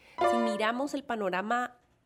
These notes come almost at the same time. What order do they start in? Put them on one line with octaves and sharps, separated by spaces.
B5 F4 D5